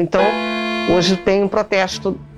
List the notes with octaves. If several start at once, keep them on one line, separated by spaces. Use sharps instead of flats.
A3 F4 B4 G#5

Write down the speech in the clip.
Então, hoje tem um protesto